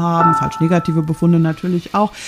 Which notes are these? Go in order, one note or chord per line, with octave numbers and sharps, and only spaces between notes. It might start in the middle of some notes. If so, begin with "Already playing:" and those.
A5 E6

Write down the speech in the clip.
haben, falsch negative Befunde natürlich auch.